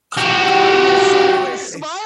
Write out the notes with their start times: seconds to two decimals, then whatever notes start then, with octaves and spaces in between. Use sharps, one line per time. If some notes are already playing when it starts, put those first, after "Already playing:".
0.18 F#4 G4